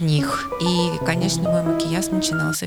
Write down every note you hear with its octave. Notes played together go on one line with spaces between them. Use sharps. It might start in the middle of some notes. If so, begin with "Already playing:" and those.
C#4
D6
B4
A5
B4
C3
E3
D#5
E4
D#4
F6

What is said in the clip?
них. И, конечно, мой макияж начинался